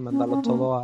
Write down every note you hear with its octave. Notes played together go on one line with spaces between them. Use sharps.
C#4
C#4
A#3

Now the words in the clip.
mandarlos todos